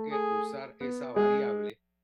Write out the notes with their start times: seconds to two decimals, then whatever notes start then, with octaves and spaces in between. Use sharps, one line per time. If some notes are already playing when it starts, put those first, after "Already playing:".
Already playing: A3
0.12 G#4
0.81 B3
1.16 G#3 G#4